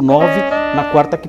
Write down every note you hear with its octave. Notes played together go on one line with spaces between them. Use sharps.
D5
C#4 D#5
D4 D#5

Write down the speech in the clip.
9 na quarta que